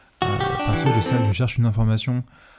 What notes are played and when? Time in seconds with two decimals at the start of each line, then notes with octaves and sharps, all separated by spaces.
0.22 F#4
0.40 G4
0.59 D4
0.73 E3
0.86 A4
1.06 C4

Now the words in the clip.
Euh, perso, je, cherche une information